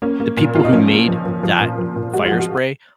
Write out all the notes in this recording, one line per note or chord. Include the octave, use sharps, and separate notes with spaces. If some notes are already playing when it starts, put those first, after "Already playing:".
A#3 C#4
A#3
A#2
A#2 F4
D#4
F3 C#4
A#3
F3
F3
F3 F4
A#2
F3
A#2
G#3 F#4
F4
F3
F#4